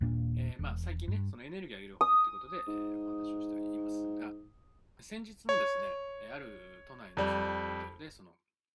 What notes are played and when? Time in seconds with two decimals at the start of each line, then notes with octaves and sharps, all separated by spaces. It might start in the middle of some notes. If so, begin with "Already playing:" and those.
0.01 D#1 A#2 A#3 D4
0.59 E1
1.08 G2
2.01 D#6
2.67 G#2
5.49 C#5
7.17 F2 G3